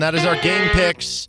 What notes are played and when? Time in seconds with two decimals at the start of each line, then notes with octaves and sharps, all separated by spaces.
0.18 F4
0.26 G#4
0.34 A4
0.43 G#3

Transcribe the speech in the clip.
That is our game picks